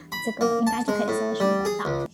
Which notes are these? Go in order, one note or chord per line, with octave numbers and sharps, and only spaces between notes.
B5
A#3
A5
G#3
A2
G3
G#4
C#2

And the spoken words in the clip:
这个应该就可以搜寻得到。